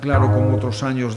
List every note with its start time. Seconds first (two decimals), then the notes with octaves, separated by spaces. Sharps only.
0.13 F#2
0.18 G#2